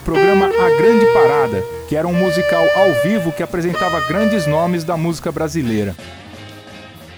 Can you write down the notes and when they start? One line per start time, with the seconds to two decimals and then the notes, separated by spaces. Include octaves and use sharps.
0.14 G4
0.54 A#4
2.15 D5
3.75 D#5
4.15 D5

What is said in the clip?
programa A Grande Parada, que era um musical ao vivo que apresentava grandes nomes da música brasileira.